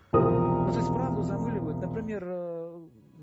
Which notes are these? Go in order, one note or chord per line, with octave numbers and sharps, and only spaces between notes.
E1 C2 F3 C4 A#4 D#6